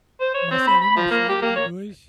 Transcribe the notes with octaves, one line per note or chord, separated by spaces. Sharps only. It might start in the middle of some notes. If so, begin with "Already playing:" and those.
C5
C#5
C4
B5
B5
F3
A#3
G4
A#3
C#5